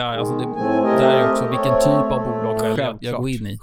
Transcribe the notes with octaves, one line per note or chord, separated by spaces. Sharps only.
D#3 G#3
A2 A3 C4 G#5
A3 C4 G4 A#4 D#5
A3 C4 C#5
A3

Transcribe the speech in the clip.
Alltså det, där är också vilken typ av bolag väljer jag gå in i.